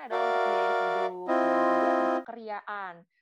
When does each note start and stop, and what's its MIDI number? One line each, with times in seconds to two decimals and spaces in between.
0.12 1.06 66
0.12 1.06 70
0.12 1.06 74
0.12 1.06 76
0.12 1.06 77
1.28 2.17 60
1.28 2.17 64
1.28 2.17 65
1.28 2.17 75